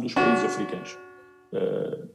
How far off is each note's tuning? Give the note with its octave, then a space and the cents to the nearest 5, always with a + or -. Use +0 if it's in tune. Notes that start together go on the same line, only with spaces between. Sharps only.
D4 -45 F#4 -10